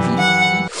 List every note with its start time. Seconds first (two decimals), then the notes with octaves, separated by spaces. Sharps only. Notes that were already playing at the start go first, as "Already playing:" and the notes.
Already playing: F#2 E3 G3
0.18 F#5